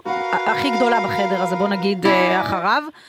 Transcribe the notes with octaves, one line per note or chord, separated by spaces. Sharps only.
F#4 A#4 B4 F5 F#5
E4 D5 D#5 G#5 D6